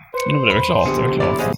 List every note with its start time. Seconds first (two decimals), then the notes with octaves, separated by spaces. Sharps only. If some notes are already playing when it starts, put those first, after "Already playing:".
0.14 B4 C5 C#7
0.50 E2 B5 C6
0.85 A#1 D3 B3 G4 G#4 C#7
1.20 E4 C#5 D5
1.39 G#3 B3 C#4 G#4 C5 E5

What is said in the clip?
Jo, det är väl klart, det är väl klart.